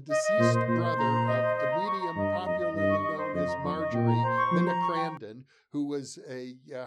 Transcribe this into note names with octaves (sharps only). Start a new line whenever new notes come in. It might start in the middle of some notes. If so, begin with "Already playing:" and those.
D#5
D#5
A#2 C5
C5
A#2 C5
C5
A#2 A#5
C5
D#5
C5
D#5
A#5
C#6
A#5
G2 D#5
A#5
F2 D#5
D#5
G2 D#5
C#6
D#5
C5
F2 D#5
A#5
F2 C#6
D#5
A#2 G5
A#5
C5
C#6
F3 C5
A#5
C#6
G5